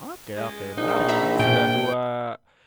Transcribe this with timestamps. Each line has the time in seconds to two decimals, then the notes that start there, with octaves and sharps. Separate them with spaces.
0.36 G#3
0.78 A#1 D#4
1.08 E5 A#5 B5
1.39 A#2 G5